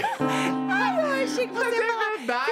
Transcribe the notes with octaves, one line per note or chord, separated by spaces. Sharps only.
D3 C4 D#4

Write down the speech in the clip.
Eu achei que você Mas é falar. verdade.